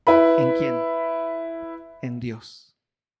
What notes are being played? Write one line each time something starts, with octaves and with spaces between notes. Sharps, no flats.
E4 B4 B5